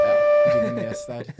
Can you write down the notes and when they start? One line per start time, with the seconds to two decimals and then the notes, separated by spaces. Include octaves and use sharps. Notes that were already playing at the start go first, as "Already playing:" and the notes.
Already playing: D5